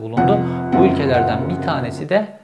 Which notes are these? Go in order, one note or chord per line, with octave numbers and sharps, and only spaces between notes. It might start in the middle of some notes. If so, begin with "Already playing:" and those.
F1 F2 C3 F3 F#5
F#1 F#2 C#3 F3 C4 F#5
F#5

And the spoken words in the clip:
bulundu. Bu ülkelerden bir tanesi de